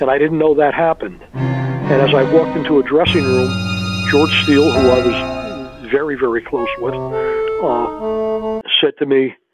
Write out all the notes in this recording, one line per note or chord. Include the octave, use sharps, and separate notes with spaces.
C3 D#3 E3 C#4 F4 G4
D3 E3 G3 D4 D#4 F#4
C4 D#4 B4
G2 A#2 F#3 D#6 F6
A#1 C4 E5
C#5
C3
A4
D#4
A3
A3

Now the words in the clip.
and I didn't know that happened. And as I walked into a dressing room, George Steele, who I was very, very close with, uh, said to me,